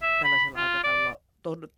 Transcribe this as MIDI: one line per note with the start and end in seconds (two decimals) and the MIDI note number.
0.02 0.21 76
0.24 0.45 83
0.57 0.81 65
0.84 1.07 74